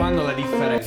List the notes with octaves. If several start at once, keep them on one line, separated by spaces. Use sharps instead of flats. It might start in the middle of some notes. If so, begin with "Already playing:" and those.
Already playing: C4
C4
A#3